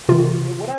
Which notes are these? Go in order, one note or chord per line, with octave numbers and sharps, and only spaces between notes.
C3 E3 F4